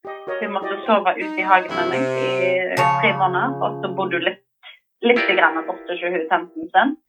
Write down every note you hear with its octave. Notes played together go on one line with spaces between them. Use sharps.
G4 D#5
F#4 A#4 C#5 D#5
G#4
E4 F#4 G4 D5 D#5
C5 G5
D#4
G2 C3 E3 A3 E4 F#4
C3
C#3 F3 C#5
E4 F4 G4 A#4 B4 D5